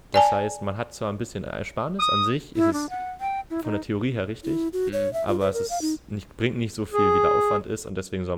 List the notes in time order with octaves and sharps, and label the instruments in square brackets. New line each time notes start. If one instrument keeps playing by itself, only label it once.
[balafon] D5 G#5 A5
[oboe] D#6
[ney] E4
D4
F#5
G5
E4
D#4
[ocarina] E4
F#4
C#5
E5
F4
B4
A#4
F5
D#4
[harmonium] G#4